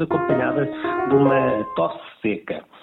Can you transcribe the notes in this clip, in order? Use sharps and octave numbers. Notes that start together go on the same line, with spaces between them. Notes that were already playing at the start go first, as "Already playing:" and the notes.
F4
D#4
F4
F#4
G#4
C5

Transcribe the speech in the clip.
acompanhada de uma tosse seca.